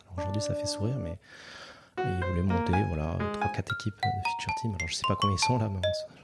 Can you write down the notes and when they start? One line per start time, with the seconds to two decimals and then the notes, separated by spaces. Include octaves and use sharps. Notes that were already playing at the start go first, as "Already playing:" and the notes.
0.18 D4
1.97 F#4
2.22 C5
2.50 A#3
2.73 G#5
3.20 G#3
3.41 G#5
3.70 F6
4.03 F#5
4.25 A#5
4.49 A5
4.80 C7
5.04 C6
5.22 C#6
5.42 A5
5.84 D#5